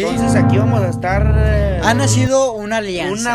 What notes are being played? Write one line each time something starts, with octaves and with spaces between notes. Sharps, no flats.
G#1 B2 A#3 C4
G#1 C#2
A2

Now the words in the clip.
Entonces aquí vamos a estar... eh, ha nacido una alianza.